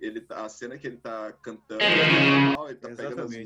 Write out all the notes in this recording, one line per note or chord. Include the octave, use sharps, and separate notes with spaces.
G#3
F3
D#3
F3
C#3